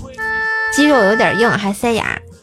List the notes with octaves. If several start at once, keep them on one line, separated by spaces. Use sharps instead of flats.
A4
A4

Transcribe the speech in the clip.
鸡肉有点硬，还塞牙，